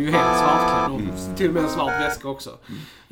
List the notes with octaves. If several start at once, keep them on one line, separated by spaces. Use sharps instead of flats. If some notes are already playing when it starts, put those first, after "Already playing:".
F3 B3 E4 A4 G#5 D6
F#2
C4 D#4
A#4 F#5 G#5